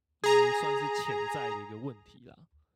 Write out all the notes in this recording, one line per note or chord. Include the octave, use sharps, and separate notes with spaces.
G#4 A#5